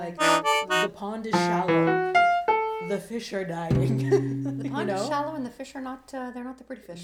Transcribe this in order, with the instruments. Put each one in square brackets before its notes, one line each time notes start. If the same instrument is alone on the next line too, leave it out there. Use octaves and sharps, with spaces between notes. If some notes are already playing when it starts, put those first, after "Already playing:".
[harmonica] E3 D4 D#4
A4 D5
D#4 F#4
[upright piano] F3
E3
F#4
F5
A4
[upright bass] C3 C#4